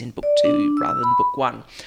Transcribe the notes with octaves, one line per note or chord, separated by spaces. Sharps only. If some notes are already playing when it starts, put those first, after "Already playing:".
D5
D4
E6
B5